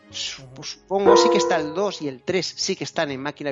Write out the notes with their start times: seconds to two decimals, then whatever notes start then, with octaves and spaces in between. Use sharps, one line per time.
1.06 F4 A#4 B4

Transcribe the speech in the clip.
Pues supongo, sí que está el 2 y el 3, sí que están en máquina